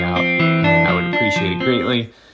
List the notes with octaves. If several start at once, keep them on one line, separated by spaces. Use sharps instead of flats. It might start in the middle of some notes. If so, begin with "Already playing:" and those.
Already playing: F3
C4
E3
D4
F3
D4
F3
C4